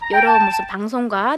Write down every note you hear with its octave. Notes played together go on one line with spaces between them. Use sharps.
A#5
G5
A5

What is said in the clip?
여러 무슨 방송과